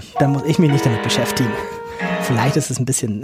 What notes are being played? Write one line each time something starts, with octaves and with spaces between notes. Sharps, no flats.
A#4 F5 F#5 C#6
G3 G#3 E4 F#5 B5
C#3 F3 F#3 A3 D#5